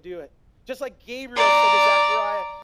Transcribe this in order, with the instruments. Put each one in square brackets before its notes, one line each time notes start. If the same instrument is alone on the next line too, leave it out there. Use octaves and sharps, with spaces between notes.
[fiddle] D5 A#5